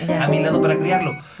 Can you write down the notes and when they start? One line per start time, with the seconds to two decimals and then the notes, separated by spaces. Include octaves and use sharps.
0.08 D#4 D7
0.27 F#3 D4 G#4 D#5
0.50 D#3 G3 C4 E4 G4
0.89 F#5 C#7 D#7